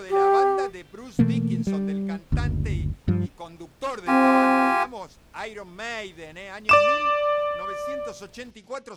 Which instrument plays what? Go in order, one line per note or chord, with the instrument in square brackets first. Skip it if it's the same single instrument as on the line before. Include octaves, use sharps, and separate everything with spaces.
[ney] G4
[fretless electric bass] B2 E3 A3 A#3
G3
F#1 D2
G2 F3
[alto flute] C4 [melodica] F4 G4 G#5
[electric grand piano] D5 D6 E7